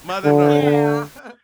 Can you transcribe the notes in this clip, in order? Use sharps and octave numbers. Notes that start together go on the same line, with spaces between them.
D3
D3